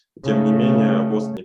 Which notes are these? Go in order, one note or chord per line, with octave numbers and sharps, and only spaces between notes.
C#3 A3